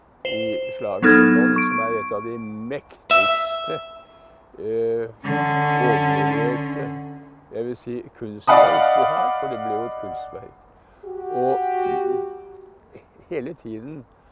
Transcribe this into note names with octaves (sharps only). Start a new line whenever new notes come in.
C5 E7
F#3 B3 D#4 A4 F6 G#6
C#6 D7
E5
D3 C#4
D5 D#5 F5 F#5 B5 D#6
F#4 G4